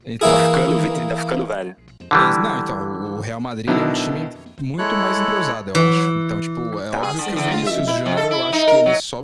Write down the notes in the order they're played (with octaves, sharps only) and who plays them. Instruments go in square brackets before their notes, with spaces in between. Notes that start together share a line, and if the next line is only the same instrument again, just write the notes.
[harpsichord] E3 A#3 E4 G#4
[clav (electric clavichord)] D3 E3 G3
[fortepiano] B2 D3 D#3 F#3 D#4 E4
[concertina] G#3 E4 A4 C#5 F#6
[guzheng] E3
[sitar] G#4
D3
E2
F4
E5
E4
F2
A4
E4
D#4
A#4
F#3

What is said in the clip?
Então, Tá ficando, mundo- tá ficando velho. É, não, então, o Real Madrid ele é um time muito mais entrosado, eu acho. Então, tipo, é Ah, óbvio que o Vinícius. Júnior, eu acho que ele só